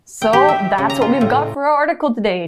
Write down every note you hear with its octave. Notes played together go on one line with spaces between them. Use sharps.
G5
G4
E5
C#3
A#5
F4
A2